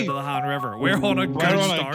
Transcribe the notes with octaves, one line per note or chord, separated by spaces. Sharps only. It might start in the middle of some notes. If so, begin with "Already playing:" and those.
Already playing: C5
C#6
F#5
C#6
C#3
C3 C#5
C3
C3 C#5
C#3
D#3 C6